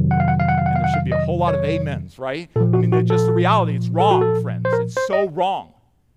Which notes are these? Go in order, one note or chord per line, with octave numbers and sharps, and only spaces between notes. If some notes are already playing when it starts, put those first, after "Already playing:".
Already playing: F2 C3 D#3 F#3
F#5
F5
F#5
F5
F#5
F5
F#5
F5
F#5
F5
D#5
C#5
A#2 F3 A4
F#4
F#4
A4
A4
F#4
A4
C5
A#4
C5
D#5